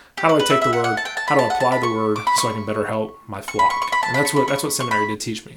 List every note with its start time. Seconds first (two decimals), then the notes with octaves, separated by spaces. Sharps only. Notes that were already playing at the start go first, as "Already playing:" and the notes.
0.17 G4
0.29 B4
0.40 B4
0.50 E5
0.62 E5
0.73 F#5
0.84 F#5
0.97 A5
1.05 G5
1.17 A5
1.28 B5
1.39 A5
1.50 F#5
1.60 A5
1.72 B5
1.83 C#6
2.16 D6
2.27 B5
2.38 C#6
3.48 C#6
3.59 B5
3.70 C#6
3.82 C#6
3.92 B5
4.03 A5
4.14 B5
4.25 C#6
4.36 B5
4.48 C#6
4.80 C#6
4.91 B5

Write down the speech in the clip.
how do i take the word how to apply the word so I can better help my flock. And that's what that's what seminary did teach me.